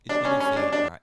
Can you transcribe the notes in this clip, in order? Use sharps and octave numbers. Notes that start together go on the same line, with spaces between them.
D4
C#4
C#4
D4
D4